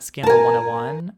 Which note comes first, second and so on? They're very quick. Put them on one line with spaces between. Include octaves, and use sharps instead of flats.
A5 A#4 G#5